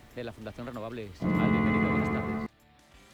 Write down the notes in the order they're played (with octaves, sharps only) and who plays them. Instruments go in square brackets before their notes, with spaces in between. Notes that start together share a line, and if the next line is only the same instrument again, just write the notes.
[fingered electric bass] F1 G#2 [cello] D2